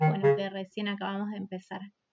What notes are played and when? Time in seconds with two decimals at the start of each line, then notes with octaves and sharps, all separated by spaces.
0.01 D#3
0.23 C#3